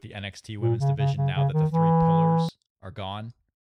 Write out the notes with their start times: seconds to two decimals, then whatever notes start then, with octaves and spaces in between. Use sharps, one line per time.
0.61 A#2
0.80 C#3
0.98 C#3
1.17 C#3
1.35 C#3
1.53 D#3
1.72 E3